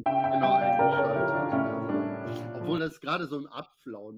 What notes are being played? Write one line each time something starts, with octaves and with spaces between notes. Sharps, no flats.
C#3 E5 G5
E5 G5
G3 E5 G5
D5 F5
C#3 A#4 D5
A#4
A4 C#5
F3 E4 G4
D4 F4
A2 C#4 E4
G3 D4
A#2
F3